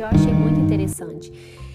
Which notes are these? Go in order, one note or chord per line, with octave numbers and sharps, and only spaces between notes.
G2 D#3